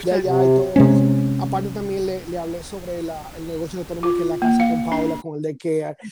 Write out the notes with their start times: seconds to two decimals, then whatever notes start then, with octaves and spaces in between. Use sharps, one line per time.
0.24 C3
0.76 C3 G#3 C#4
4.03 F4
4.42 A#3
4.60 F5
4.92 D4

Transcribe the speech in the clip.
de allá y todo eso. Aparte también le, le hablé sobre la, el negocio que tenemos aquí en la casa con Paula, con el de que,